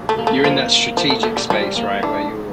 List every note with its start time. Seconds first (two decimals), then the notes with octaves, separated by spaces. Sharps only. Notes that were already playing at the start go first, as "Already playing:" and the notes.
0.09 A3
0.19 A#3
0.27 A3
0.44 F3 A#3
0.97 F3
1.10 A3
1.23 A3
1.37 G3
1.50 F3 G3
1.77 A#3
2.03 E3 D4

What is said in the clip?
You're in that strategic space, right, where you're